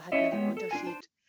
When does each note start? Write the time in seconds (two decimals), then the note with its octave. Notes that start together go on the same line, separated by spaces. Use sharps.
0.12 C#4 E4 C#5 D#5 E5
0.32 G#3 B3 G4 C#5 G5
0.57 A4
0.71 D4 F4 G#5
0.86 D4 C5 A5